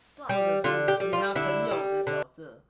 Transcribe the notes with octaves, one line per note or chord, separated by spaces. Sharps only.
G3
D3 F4
G4
G3
F4
D3 E4
G3
D3